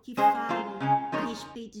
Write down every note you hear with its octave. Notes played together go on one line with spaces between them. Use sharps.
G#3 C#4 G#4 C5 D#5
F#3 A#3 F4 C5
C#3 G#3 C#4
F3 G#3 D#4 A#4 C#5